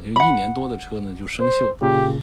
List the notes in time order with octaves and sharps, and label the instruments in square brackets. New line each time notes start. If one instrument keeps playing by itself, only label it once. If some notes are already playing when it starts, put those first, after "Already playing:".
[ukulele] F#5 B5
[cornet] C5
[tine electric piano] A#2 C#3 [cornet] G4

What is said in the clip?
就一年多的车呢，就生锈，